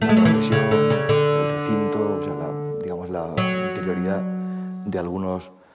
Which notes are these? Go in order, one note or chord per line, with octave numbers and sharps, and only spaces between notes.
A3
G#3
F#3
E3
D3
C#3
D3
C#3
D3
F#3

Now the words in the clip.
la progresión, el recinto, o sea, la, digamos, la interioridad de algunos